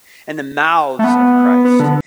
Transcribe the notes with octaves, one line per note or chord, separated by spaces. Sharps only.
A3
B3
B3
D3